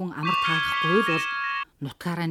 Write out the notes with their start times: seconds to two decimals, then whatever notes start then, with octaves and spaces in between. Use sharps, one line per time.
0.23 C#6 D6 G6 B6 F7
0.45 F6 G#6 C#7 D#7 G7
0.73 B6 G7
1.07 A#6 D#7 E7
1.44 A#6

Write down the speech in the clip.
хүн амар таарахгүй л бол нутгаараа